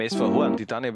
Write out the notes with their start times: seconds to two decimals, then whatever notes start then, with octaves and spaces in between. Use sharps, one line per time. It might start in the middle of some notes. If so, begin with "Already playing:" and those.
0.11 G3
0.15 E4
0.19 C#4
0.22 A#3